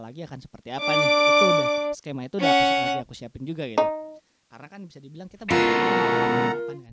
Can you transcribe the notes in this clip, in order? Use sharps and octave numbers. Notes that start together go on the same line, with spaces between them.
D4 D6
C#4 F#5
D#4
C#2 B2 F4 A4 A#4 F#5 A#5